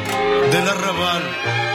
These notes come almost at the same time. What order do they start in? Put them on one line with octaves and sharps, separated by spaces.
G#4 G4 G#3